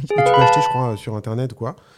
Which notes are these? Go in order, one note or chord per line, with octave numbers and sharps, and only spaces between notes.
G#4
F5
B4
B5
A5